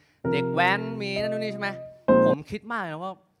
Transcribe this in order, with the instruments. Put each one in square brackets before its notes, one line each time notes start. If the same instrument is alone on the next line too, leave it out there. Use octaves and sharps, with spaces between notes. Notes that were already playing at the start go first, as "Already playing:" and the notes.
[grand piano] C3 F3 C4 A#4
D#5
A#2 F3 G#3 C4 D#4 C5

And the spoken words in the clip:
เด็กแว้นมีนั่นนู่นนี่ใช่ไหมผมคิดมากเลยว่า